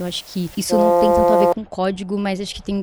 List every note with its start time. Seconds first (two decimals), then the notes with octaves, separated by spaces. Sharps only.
0.71 F3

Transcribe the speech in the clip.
Eu acho que isso não tem tanto a ver com código, mas acho que tem